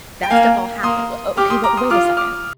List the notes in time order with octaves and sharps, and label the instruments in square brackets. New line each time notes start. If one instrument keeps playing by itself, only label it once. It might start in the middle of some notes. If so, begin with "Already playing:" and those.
[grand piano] G5
[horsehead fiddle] A#3 [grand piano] F5 G#5
[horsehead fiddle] A#3 [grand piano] C6 D#6
[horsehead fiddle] G4 [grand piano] D6 F6
[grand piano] C6 D#6
A#5 D6
C6 D#6
[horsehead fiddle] F4 [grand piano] D6 F6
[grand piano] D6 F6